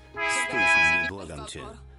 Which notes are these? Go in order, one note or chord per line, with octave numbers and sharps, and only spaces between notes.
E4 G#4
E4 G#5